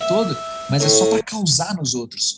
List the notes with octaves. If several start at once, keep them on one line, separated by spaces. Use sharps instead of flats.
E5
A2